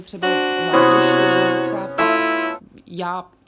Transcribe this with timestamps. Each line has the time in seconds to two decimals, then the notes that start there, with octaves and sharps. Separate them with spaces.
0.23 D4 F#4 C5
0.73 C3 B3 C#4 E4 C5 C#5 C6 G#6
1.98 A3 E4 F4 E6